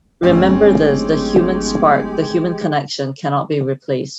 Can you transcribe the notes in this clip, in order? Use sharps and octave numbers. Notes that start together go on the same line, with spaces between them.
D1 G1 G#3 A3 C4 C#4 G4